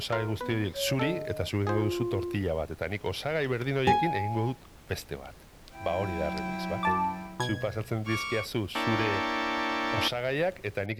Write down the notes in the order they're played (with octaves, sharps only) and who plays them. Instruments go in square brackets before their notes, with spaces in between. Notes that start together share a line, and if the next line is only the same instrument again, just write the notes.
[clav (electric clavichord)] F4 A#4 F5
[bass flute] B3 [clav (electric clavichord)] B4
[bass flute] C#5
[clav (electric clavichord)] D3 A4 [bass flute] D#5
[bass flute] F4 [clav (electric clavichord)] G#4 C5
[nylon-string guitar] G#5
[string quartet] F#3 E4 G5
[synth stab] F#2 A5 D6
B2 G#6
[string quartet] C#6 D6 F6
[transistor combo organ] A#3 D4 E4 C#5 G5 A5